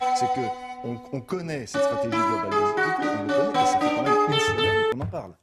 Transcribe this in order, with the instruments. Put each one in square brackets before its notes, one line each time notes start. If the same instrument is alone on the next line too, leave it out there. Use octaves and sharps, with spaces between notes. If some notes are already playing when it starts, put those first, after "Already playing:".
Already playing: [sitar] B3
C#4
E4
G#4
F#4
D4
C#4
B3
D4
G#4
A4
A4